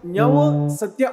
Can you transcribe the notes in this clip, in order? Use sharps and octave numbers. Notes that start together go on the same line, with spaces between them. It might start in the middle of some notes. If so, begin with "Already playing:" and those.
D3